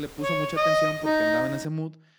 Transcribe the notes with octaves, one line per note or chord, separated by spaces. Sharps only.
C#5
D#5
D#4